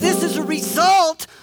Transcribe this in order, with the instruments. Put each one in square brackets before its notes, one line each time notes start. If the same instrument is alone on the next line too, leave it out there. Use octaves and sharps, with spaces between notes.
[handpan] F#3 G#3 A#3 C4 G4